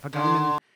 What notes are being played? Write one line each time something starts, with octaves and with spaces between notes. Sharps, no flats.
D3